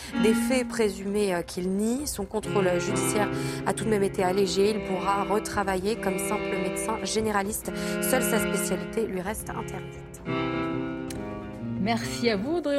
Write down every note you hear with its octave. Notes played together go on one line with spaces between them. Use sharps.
A#3 C#4
C#3 F3
C3 E3
C#3
C#3 F3
C3 E3
E3 G3
E3 G3
F3 G#3
C#3 F3
C3 E3
C3
G#2
A#2
C3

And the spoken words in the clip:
des faits présumés qu'il nie. Son contrôle judiciaire a tout de même été allégé. Il pourra retravailler comme simple médecin généraliste. Seule sa spécialité lui reste interdite. Merci à vous, Audrey.